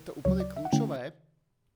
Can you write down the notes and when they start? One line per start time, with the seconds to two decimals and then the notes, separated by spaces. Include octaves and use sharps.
0.25 D2 C#3 F#3 C#5
0.40 D5
0.56 E5
0.65 F#5
0.73 D3 A3 C#4 E4 G5